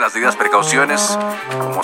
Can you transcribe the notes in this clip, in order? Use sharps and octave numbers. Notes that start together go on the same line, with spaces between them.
G#3
G#4
D#3
G#3
G#3
C3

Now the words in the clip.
las debidas precauciones, como